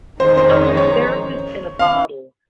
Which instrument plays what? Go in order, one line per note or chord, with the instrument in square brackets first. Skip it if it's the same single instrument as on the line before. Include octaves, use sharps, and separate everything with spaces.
[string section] F2 D#3 G#3 D#4 [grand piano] C5
[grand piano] C5
C#5
C#5
F5